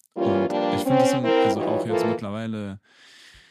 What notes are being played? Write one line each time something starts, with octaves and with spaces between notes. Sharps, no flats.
E3 G3 A#3 C#4 F4
G2 F3 G3 A#3 D4
C4 C#4
C4 E4 A#4
E3 F#3 G3 D#4 F4 C#5
E3 F3 A#3 F4 A4